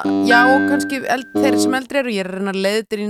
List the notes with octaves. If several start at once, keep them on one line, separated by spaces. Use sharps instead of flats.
G2
G6
G#2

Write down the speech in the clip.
já og kannski eld, þeir sem eldri eru ég er reyna að leiða þetta í